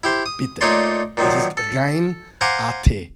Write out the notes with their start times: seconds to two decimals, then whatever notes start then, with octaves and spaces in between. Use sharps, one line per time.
0.03 E4 G4 C5
0.26 D#6
0.61 A#2 A3 D#4 C#5 D5 C6
1.17 A#2 D#3 F3 F#3
1.57 A4
2.41 C5 F5 F#5 G#5 A#5 D6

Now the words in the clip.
Bitte. Das ist rein AT,